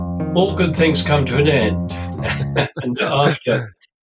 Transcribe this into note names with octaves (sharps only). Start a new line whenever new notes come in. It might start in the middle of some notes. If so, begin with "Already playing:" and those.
Already playing: F2
D#3
F2
F2
F2
F2
F2
F2
C#2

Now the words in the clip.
All good things come to an end. and after